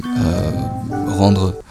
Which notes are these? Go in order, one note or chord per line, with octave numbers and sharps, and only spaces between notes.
B3 C#6 G6 A6
G2 A#2 D#5
C4
D4 G4 A4 F#5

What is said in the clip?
euh, rendre